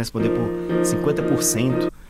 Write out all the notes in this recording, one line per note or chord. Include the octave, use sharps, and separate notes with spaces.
F3 A#3 D#4
F3 A#3 D#4
F3 A#3 D#4
F3 A#3 D#4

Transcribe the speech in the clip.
a responder por 50%